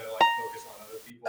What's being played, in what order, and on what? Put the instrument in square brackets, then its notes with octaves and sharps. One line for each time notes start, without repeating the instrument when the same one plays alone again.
[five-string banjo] A#5